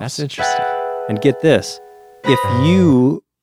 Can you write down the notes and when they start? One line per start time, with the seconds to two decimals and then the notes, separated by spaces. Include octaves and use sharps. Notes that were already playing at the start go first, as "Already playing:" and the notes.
0.38 G#4 B4 E5 F#5 G5 A5
2.24 B4 C5 A#5 B5 D#6 A#6
2.43 G2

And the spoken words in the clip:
That's interesting. And get this if you